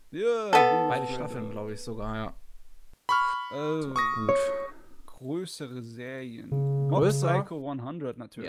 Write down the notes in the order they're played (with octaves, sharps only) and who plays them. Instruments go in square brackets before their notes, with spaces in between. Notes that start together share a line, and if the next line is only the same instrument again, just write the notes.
[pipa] B3 A4
[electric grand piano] B5 C#6 F6
C#6 D#6 A#6
[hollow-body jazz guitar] C#5
[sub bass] C#3
C#3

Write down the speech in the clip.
Ja, Bungo Beide Stray Staffeln, glaube ich sogar, ja. Oh, Gut. größere Serien. Mob Größer? Psycho 100 natürlich.